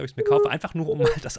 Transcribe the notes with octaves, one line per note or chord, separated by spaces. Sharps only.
A4
G#4
A4
B4
A#4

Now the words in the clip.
ob ich es mir kaufe, einfach nur, um mal das